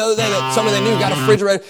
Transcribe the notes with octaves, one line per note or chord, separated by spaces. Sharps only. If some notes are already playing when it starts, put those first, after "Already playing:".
C3
D3
C3